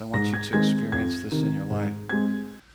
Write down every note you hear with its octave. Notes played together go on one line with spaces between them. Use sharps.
G#2 A#6
G#6
D#3 G#3 C4 G#6
F2 G#6
C3 D#3
G#2
G#3 C4 G#6